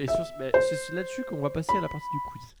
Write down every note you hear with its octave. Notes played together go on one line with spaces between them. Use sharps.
E5
C5
B5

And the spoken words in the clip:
Et sur, bah, c'est là-dessus qu'on va passer à la partie du quiz.